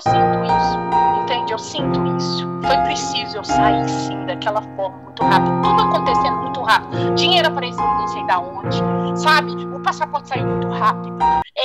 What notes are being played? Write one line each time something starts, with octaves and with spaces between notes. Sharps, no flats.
A#2 F3 D#5 G5
G5 A#5
G5 A#5
C3 F3
F5 G#5
C3 D#3 F5 G#5
C3 F3 G5 A#5
G#5 C6
G#5 C6
A#2 F3
G#5 C6
A#2 F3
A#2 F3
G5 A#5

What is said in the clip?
sinto isso, entende? Eu sinto isso. Foi preciso eu sair sim daquela forma muito rápido, tudo acontecendo muito rápido. Dinheiro apareceu não sei da onde, sabe? O passaporte saiu muito rápido, é,